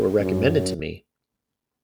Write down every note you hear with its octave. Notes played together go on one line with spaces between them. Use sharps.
F#2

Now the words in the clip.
were recommended to me.